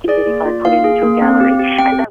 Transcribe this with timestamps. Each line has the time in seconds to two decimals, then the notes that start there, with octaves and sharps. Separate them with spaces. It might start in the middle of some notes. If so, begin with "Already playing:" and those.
0.08 G#4 D5
0.27 A#3
0.46 F4
0.64 A#3 F5
0.84 G#4
1.04 A#3
1.22 C4
1.40 G4
1.59 G4
1.79 C4 G5